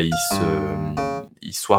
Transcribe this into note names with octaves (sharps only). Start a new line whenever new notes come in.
F5
G2
C#3